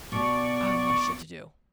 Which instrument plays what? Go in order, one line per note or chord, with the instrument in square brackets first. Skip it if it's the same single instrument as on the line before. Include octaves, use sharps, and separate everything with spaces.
[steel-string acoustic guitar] B2 [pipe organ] D5 C#6